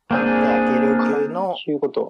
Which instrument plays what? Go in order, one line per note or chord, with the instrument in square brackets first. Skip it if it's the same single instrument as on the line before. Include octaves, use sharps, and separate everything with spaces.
[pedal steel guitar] A#3 C4 D4 G#4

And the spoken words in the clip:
あ、じゃあ、軽量級の、ということ。